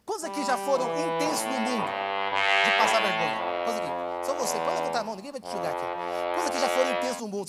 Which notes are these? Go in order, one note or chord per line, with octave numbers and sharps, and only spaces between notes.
G3
E3
A2
G2
G2
A2
F2
F2
E2
F2
F2
F2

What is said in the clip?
Quantos aqui já foram intensos no mundo de passar vergonha? Quantos aqui? Só você. Pode levantar a mão, ninguém vai te julgar aqui. Coisa que já foram intensos no mundo.